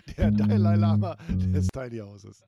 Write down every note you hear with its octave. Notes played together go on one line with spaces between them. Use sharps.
G#2
F#2